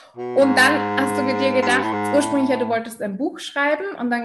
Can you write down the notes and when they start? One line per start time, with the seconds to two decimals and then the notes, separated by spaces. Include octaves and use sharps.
0.17 B2
0.41 G#2
1.62 G#2
1.68 G2
1.82 A2
1.93 G#2
2.19 A2